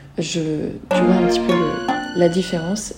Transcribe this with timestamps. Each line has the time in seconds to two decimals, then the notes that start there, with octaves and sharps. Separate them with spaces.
0.91 F#3 G#3 A#3 D4 F4
1.49 F4 C#5 F#6
1.88 C4 D4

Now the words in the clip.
je, tu vois un petit peu le, la différence.